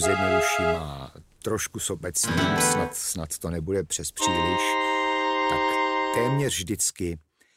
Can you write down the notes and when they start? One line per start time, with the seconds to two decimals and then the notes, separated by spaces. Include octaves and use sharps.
0.03 G#4 E5 F5
2.23 E2 A#2
2.37 E2 D3 E4 G4 F#5
2.56 A3 B4
4.21 D#4 G4 C5 A#5 C6